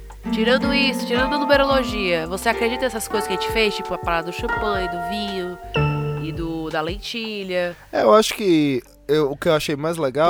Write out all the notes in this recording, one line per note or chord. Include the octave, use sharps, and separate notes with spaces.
F#3 A3 A#3
A#3 B3 C#4 A4 A#4 C5
C4 E4 F4 C5 D#5 A5
B3 F5 D6
F4 G4 A4 A#4 C5 F5
F#4 A4
A#4 F5
D2 D3 A4 E7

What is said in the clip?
Tirando isso, tirando a numerologia, você acredita nessas coisas que a gente fez? Tipo a parada do champanhe, do vinho, e do da lentilha. É, eu acho que eu, o que eu achei mais legal.